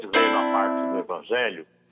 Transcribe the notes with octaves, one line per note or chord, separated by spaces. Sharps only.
C4 D4 E4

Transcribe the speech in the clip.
dizer na parte do Evangelho